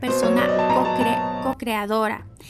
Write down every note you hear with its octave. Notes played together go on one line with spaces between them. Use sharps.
B2 C5
F#3 C#5
B2 D5
D#5
F#3 A5
B2 A#5
F#3 A5
B2 A5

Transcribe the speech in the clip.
persona co-creadora,